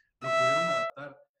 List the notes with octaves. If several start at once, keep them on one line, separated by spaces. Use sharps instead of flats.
E5